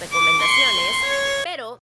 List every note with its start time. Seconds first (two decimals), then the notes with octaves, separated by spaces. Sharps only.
0.12 D6
0.41 C6 C#6
1.05 C#5